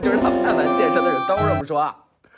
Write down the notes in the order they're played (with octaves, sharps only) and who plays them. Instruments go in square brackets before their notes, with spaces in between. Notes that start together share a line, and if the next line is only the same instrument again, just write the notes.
[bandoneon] F#2 G3 [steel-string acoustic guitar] B3 C4 A#4
[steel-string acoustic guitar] C4 C#4 F4
[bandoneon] E2 C3
G5 D6
[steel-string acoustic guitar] F#2 D#3 [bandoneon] E5 G5